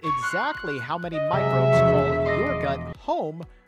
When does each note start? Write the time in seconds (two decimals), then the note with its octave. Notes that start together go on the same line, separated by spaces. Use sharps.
0.04 C#6
0.23 C6 F6 F#6
1.13 D#5
1.32 C3 F#3 G#3 E5
1.72 E1 F3 C#6
2.25 D#5 C6 D6 A#6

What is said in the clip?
exactly how many microbes call your gut home